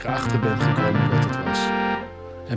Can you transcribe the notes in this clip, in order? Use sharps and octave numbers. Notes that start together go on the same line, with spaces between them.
C3
A#2
C3
A#2 D3
C3 E3
A#2 D3
A#2 D3
C3
G3 A#3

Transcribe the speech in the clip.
erachter ben gekomen wat het was. En